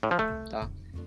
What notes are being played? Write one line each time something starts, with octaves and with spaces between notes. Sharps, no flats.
A2
F3
A3